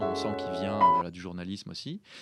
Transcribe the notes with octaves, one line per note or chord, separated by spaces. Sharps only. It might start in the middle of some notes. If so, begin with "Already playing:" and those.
Already playing: G#3 C#4 F#4 A4 E5
B5